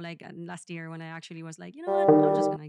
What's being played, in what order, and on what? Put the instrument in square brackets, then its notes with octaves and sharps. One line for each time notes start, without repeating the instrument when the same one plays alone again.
[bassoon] G3
[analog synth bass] D#3